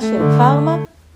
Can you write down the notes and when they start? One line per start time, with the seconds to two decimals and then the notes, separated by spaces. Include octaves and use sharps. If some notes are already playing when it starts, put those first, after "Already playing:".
Already playing: A3
0.18 D3